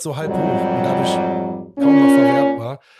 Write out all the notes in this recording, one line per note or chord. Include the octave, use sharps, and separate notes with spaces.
F2 G#2 F#3 G3
A#2 C#4